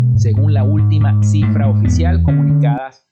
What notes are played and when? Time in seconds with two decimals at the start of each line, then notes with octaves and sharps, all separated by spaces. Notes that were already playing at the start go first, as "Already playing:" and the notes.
Already playing: B2 G#3
0.14 G#2
0.36 G#2
0.57 G#2
0.78 G#2
1.00 G#2
1.22 G#2
1.42 G#2 A3
1.64 G#2
1.85 E2 B3
2.06 E2
2.27 D3 C#4
2.49 D3